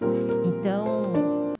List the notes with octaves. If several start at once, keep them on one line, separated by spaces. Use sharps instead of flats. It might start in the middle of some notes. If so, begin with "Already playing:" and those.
A#2 G3 C4 A#4
A#4
C5
D4 D5